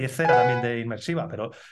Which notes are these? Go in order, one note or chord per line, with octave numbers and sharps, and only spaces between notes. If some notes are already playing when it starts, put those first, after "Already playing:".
B4 F#5 G#5